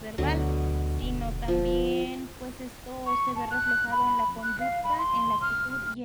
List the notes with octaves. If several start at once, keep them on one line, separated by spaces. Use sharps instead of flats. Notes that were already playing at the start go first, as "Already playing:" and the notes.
D2 B2 D3 F#3
E1
F3
C#6
A5
F#6
B5
F#6
F5
B5
C6
F6